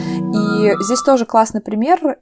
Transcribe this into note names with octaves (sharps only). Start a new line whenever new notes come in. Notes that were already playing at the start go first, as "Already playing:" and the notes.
Already playing: D#3 F#3 B3 E4
D#6 F6
D6 E6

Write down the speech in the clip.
И здесь тоже классный пример.